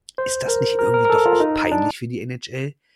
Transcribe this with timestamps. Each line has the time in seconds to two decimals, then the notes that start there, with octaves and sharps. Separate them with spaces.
0.18 C5
0.48 A#4
0.79 A#4
0.94 A#4
1.05 A#4
1.10 A4
1.26 F4
1.40 D#4
1.72 D4